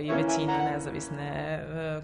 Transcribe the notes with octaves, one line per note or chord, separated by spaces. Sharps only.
E3 A#3 C#4 C#5 E5
E5 G#5
F#5 A#5
F#5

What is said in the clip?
i većina nezavisne e,